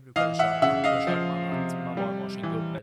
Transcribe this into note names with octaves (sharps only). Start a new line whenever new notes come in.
E3 D#5 F5
E5 F#5
C#3 E5 F#5
D#5 F5
F3
C3
G3
E3